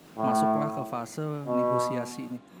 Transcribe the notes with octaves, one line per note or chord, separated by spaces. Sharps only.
A2
B2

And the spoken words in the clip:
masuklah ke fase negosiasi ini